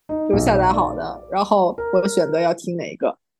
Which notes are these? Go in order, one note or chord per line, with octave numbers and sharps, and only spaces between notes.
D#4
B1
D5
A#4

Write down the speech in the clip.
就下载好的，然后我选择要听哪个。